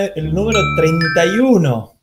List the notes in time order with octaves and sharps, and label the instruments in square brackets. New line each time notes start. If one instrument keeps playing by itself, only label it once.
[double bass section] D2
[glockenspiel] E6 D7
G6 A6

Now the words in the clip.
el número 31.